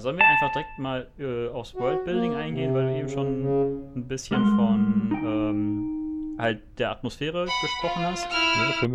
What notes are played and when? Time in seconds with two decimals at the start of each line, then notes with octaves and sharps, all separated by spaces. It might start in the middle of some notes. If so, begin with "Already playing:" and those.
0.21 A5
1.76 F#4
2.11 A#3
2.51 C3
3.02 C#3
3.37 C#3
4.31 G3 G#3 A#4 F#5 C6
5.11 D#4 G5
7.47 F#5 B5
7.82 F4
8.30 E4 F6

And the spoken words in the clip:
sollen wir einfach direkt mal äh, aufs Worldbuilding eingehen, weil du eben schon ein bisschen von ähm, halt der Atmosphäre gesprochen hast? Ja, können